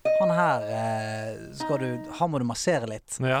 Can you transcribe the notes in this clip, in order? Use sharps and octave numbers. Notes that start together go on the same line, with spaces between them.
D#5
D#4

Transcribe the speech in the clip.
han her eh, skal du Han må du massere litt Ja.